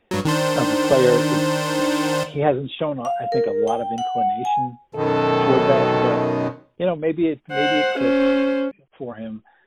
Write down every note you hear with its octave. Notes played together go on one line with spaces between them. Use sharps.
G2 F#3
D#3 D4 C5
F5
A#4
G5
F#5
G#5
F#2 B2 D#3 A4
C5 F#5
C#4 C5